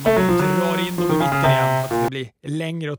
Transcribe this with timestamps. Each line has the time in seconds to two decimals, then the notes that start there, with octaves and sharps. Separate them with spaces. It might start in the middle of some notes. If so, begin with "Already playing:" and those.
0.06 A3
0.17 F#3
0.29 F3
0.39 F#3
0.98 F3
1.09 D#3
1.20 C#3
1.32 C#3
1.44 C3
1.91 A#2